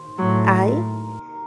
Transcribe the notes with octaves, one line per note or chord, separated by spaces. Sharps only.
A2 F#3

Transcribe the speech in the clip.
hay